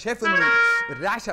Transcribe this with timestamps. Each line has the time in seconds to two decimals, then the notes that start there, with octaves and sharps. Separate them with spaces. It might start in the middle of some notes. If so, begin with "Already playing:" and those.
0.25 E4
0.33 C#5
0.40 A#4